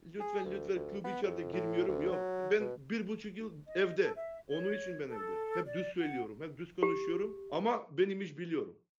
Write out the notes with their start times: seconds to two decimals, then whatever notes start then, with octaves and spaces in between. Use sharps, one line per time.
0.20 G#4
0.45 D2
0.75 D2
1.04 B3
1.23 F2
1.53 A2
1.88 D2
2.12 F#3
2.60 B2
3.66 D#5
4.01 A4
4.14 E5
4.47 C#5
5.07 A4
5.65 D5
5.98 F#5
6.83 G4